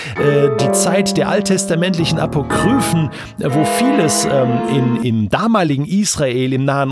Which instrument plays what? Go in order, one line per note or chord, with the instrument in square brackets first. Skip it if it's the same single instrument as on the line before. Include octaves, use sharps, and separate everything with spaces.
[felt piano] G#3 A3 D#6 A6 C#7
G3 F4 C#5
D#1
C#2 A2 E3 D#5 D#6 A6
[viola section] E3 G#3 [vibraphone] E4 A#4 F5
[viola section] A3 A#3 F4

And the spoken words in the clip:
Äh, die Zeit der alttestamentlichen Apokryphen, wo vieles ähm, in, im damaligen Israel im Nahen